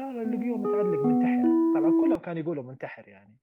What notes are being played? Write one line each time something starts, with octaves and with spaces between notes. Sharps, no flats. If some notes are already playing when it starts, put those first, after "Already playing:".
B3
G#4
B3
E4
E4